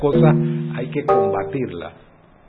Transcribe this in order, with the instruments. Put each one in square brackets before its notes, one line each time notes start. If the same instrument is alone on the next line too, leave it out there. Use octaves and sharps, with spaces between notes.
[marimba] D#3 F3 A#3 F4 B4
G4 A#4 D5 G5 C#6 D#6